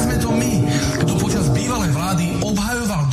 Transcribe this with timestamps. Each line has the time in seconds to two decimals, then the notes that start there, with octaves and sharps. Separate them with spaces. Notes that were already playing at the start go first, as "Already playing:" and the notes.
Already playing: B2 D3
0.08 A#2
0.29 G2 B2
0.62 D3
0.74 C#3
0.86 B2
0.97 A#2
1.10 G2
1.30 A#2
1.49 G2 B2
2.30 A#2 C#3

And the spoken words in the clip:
sme to my, kto počas bývalej vlády obhajoval